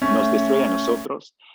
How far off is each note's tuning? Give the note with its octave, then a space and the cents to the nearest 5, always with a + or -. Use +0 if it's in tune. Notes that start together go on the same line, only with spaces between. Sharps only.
A3 +10 C#4 +5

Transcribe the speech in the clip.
nos destruye a nosotros